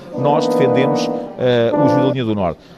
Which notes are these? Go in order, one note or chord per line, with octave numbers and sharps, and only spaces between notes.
E3 A#3 B3 D4 D#4
E3 F3 A3 D4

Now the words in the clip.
nós defendemos uh, o Linha do Norte